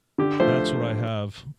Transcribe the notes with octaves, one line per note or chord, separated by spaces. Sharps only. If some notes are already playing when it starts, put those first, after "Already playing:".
D3 G4
F3 A3 C5